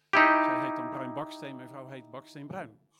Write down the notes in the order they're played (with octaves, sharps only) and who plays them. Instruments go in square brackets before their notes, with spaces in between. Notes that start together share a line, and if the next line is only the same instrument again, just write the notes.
[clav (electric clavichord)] D#4 E4 G4